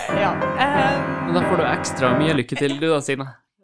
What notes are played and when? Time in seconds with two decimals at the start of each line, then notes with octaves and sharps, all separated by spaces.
0.08 G1 F2 D#3 G3 D5
0.41 C5
0.74 G1 F2 D#3 G3
1.40 G1 F2 D#3 G3
2.05 G1 F2 D#3 G3 D#5